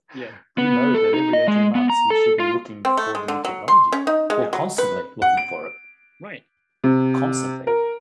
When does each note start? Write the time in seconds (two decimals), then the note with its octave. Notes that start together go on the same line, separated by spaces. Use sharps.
0.58 B3
0.94 A4
1.14 D#4
1.33 D#5
1.48 G#3
1.75 B3
1.90 A#5
2.10 A4
2.40 F4
2.85 C4
2.97 A3
3.15 G#3
3.28 D3
3.45 F#3
3.68 C6
3.92 C#4
4.07 D#4
4.30 G#3
4.53 F#3
4.78 B4
5.22 F#5
5.37 D7
6.84 C3
7.67 A#4